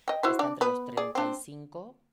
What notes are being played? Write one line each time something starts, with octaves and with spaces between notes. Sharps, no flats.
D#5 G5
E4 F#4 C5
D4 D5
B3 B4
G#4 D5
C4 D4